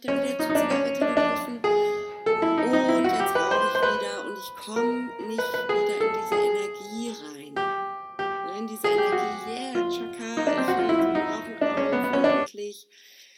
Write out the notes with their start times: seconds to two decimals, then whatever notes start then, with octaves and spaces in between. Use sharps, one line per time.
0.08 C#4
0.39 D#4
0.50 D#4
0.55 D4
0.71 C#4
1.01 D4
1.17 D4
1.64 G#4
2.26 A4
2.42 E4
2.58 D#4
2.73 D#4
2.89 E4
3.04 F#4
3.20 G4
3.35 B4
3.51 C5
3.75 C5
3.83 B4
4.76 A#4
5.38 B4
5.54 B4
5.69 G#4
6.00 A4
6.32 G#4
7.56 G4
8.19 G4
8.84 G#4
8.98 G4
9.12 F#4
9.75 F4
10.37 D#4
10.47 D4
10.58 C4
10.68 F#4
10.79 F4
10.89 E4
10.99 E4
11.15 D#4
11.61 D4
11.77 C#4
11.92 B3
12.04 B3
12.13 C#4
12.24 D4